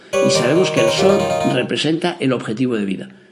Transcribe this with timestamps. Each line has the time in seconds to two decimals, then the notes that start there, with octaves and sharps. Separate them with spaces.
0.13 G3 B4 C#5
0.35 D#3 C5 D5
0.56 D#3
0.77 D#3 B4 C#5
0.88 A#4 C5
0.98 F#2 F4 G4
1.09 D#4 F4
1.19 D#3 D#4 F4
1.30 D#4 F4
1.40 D#4 F4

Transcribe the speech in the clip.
y sabemos que el sol representa el objetivo de vida.